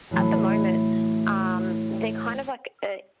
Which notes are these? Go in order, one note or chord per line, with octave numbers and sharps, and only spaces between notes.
A2 E3 F#3 A3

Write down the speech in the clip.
at the moment, um, they're kind of like a,